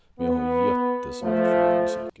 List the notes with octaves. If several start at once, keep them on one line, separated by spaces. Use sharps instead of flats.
B3
F3 A3